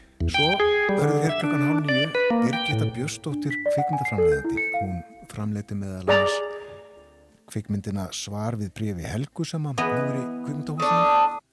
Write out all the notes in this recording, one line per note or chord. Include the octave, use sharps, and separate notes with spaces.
E2
G5
G#4
G3
D3
E5
D4
D5
B4
A#3
G5
A2
D4
B6
D5
F#5
G#5
C7
A4
G6
E4
C#7
F5
G#4 D5 A#5
E3 B3 D#5
A3 D4 D#6